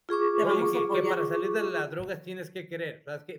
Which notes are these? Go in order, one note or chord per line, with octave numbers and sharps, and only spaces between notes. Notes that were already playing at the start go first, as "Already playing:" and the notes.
F4 G#4 C#6 D6